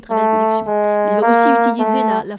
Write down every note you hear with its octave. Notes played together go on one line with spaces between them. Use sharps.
A3
G#3
A#3
A3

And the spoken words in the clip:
très belle collection. Il va aussi utiliser la,